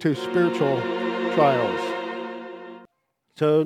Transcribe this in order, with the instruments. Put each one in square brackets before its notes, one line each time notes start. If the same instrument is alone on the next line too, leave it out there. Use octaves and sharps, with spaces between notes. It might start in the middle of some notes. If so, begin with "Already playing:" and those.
[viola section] F#3 A#3 F4 C5 A#5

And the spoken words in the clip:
to spiritual trials. So,